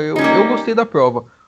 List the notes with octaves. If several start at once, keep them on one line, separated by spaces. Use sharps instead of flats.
G3 A#3 C#4 D#4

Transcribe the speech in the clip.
Eu, eu gostei da prova.